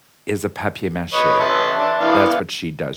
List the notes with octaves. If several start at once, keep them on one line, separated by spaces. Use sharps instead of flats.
B4 C#5 D#5
E5 A5 C6
D4
E3 B3 F5